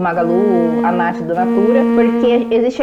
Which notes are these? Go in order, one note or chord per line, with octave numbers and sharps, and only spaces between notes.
A#3
A#3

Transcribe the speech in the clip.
Magalu, a Nath do Natura, porque existe